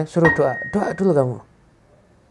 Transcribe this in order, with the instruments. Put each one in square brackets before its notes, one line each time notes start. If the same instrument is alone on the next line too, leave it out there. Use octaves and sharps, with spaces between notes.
[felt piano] A#6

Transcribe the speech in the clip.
tuanya, suruh doa. Doa dulu kamu.